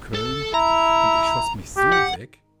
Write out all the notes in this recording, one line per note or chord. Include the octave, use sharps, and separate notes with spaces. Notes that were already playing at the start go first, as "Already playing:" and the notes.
A4
E4 A#5
G4
F#5